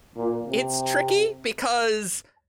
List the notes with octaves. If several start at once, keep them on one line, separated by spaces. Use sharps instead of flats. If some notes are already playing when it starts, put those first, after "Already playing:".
A#2
C3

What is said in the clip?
it's tricky because